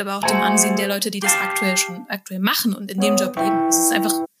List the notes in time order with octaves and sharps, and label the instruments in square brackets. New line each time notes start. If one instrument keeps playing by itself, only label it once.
[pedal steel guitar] A3 F#4 [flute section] G#4 C5 [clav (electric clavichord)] G#5
[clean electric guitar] G4 F5 A5
[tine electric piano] B3 C#5 D#6
E4 B4 E5 G5 C#6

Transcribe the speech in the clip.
aber auch dem Ansehen der Leute, die das aktuell schon aktuell machen und in dem Job leben. Also es ist einfach,